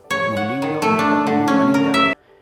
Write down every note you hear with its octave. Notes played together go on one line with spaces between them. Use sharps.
C#5
F#5
D#3
A3
D4
D3
C#4
A#4
E5